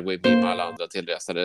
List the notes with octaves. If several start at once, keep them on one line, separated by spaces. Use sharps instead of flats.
A#3 C5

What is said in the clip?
with me med alla andra tillresade.